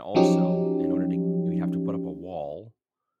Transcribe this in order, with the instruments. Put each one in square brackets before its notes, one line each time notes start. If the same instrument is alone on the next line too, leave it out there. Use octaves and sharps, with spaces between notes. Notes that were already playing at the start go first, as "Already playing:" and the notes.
[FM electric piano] F3 F#3 C#4 D#4 G4